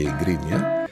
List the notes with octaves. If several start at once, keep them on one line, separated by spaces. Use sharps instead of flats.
F#2 C#3 D#4
F#2 C#3 E4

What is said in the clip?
η γκρίνια